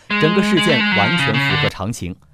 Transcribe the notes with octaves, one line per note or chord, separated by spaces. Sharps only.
G#3
G#3
A3
G#3
F#3
F3
C#3
C#3
D3